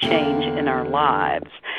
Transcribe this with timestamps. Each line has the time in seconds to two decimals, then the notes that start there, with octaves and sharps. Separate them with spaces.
0.02 E2 D3 A#3 F4 G5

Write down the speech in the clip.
change in our lives.